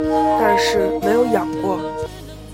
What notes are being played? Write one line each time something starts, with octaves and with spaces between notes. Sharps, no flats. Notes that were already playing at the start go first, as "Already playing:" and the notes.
Already playing: D#4 A#4
D#5 G#5
C6
F5 A#5
F5
D#5
F5
D#4 A#4 F5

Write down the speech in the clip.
但是没有养过。